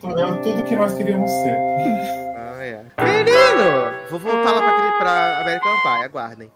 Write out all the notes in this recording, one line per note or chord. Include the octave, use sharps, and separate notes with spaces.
C3 D4
F5
A#1 E3
G4 B4 C#5 E5
A#3
G#4
F#5
C6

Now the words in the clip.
tu- é tudo que nós queríamos ser. Ah, é. Menino! Vou voltar lá pra, pra American Pie, aguardem.